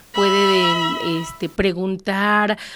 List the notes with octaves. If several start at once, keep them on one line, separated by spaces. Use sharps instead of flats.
E5 B5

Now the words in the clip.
puede este, preguntar